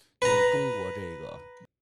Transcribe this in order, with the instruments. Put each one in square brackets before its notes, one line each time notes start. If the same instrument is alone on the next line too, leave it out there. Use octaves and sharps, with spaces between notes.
[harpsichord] B4 A#5